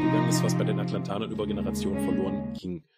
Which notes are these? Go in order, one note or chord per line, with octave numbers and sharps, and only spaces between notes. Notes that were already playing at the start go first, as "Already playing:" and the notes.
Already playing: C3 F3 C4 D#4
D#2 C#3 G#3
C#4